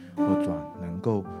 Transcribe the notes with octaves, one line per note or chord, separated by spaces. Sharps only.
D4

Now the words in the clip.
哦，主啊，能够